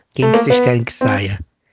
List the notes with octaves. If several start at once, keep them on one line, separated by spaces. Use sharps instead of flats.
A3
A#3
B3
C4